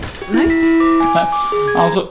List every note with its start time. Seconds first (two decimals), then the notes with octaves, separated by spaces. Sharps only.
0.22 G4
0.34 E4
0.50 B6
0.63 E4
0.80 D6
1.00 G#5
1.32 D6
1.52 G#4
1.68 G#6
1.79 A#5